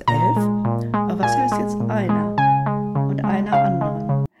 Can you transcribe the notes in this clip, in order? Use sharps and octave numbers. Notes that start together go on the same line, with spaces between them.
A#2 A#5
G#3
A#2
G#3
A#2 G#5
G#3
A#2
G#3
C#3 G#5
G#3
C#3
G#3
C#3 F5
G#3
C#3